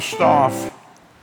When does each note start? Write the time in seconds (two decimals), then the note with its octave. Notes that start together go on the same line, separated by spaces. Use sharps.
0.12 A4
0.20 A2 G3 C4 G4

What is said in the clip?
staff,